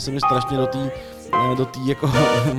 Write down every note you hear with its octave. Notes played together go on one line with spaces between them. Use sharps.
G5 G#5 C#6 D#6
C5
F#4 A#4 F5 C6
B3 E4 A#4 D5 D#5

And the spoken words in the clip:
se mi strašně do té do tý jako